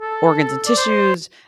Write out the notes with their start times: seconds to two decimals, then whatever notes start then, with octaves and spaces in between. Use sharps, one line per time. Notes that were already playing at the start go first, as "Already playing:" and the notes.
0.01 A4
0.67 D5
0.77 C5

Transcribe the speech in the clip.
organs and tissues